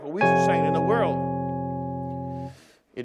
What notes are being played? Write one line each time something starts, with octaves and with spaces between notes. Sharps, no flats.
F2 C3 C#5 G#5